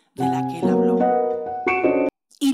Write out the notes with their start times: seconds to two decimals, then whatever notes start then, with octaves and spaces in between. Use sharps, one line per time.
0.18 C3 F#5 G#5
0.62 F#3 A#3 B3 A#4 B4
0.99 A#4 B4 D#5 F#5
1.46 F#5
1.66 F#4 F#5 C#6 C#7 D7 E7
1.83 C#4 D4 F#4 A4 C5 D#5